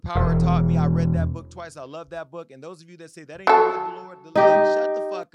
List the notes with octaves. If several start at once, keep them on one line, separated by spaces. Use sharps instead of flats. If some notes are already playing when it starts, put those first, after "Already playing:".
E1
F#3 A4
D#4 G4